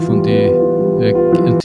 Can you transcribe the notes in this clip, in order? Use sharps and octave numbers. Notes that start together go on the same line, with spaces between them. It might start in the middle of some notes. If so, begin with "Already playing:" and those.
Already playing: E3 F4
G3
B3
F4
E3
G3
B3
F4
E3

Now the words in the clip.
von die, äh, und